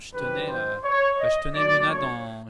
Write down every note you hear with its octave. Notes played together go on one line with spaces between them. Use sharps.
F#2 D#3 G3 C4 B4
C5
C#5
D#5
A#2 F#3 A3 D4 D5
C#5